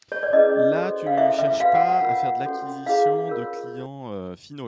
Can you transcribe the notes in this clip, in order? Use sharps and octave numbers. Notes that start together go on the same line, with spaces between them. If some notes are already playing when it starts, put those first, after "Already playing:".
C#5
D5
C#4 E4 G#4 B4 D#5
F#4 A4 C5
F5
C#4 E4 A4 E5
E5
F#4 B4 F5
F#5
F#5
F4 A#4 C#5
C#4 F#4 A4 C#5
E4 G#4 C#5 F5
F4 A#4 C#5